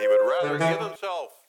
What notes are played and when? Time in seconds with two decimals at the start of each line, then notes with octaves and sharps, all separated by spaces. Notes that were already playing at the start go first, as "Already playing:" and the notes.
Already playing: C5
0.42 D3
0.58 E3